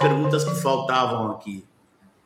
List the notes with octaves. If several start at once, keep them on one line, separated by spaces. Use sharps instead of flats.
D3 G#5 B5
D3
F3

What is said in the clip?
perguntas que faltavam aqui.